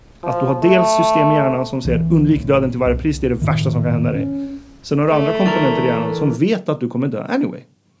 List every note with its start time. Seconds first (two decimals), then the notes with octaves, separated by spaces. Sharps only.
0.23 F3
0.63 A3
1.84 C2 E3
2.28 A1
2.86 C2
3.42 F1 A2 D#3
4.15 C#4
5.09 A3
5.46 D3 E3 A4 A#4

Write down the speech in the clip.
Att du har dels system i hjärnan som säger undvik döden till varje pris, det är det värsta som kan hända dig. Sen har du andra komponenter i hjärnan som vet att du kommer dö anyway.